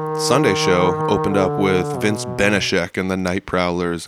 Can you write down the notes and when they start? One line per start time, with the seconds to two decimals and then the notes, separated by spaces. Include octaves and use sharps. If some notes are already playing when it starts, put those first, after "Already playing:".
Already playing: D#3
1.31 D3
1.97 B2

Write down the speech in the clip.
Sunday show opened up with Vince Beneshek and the Night Prowlers.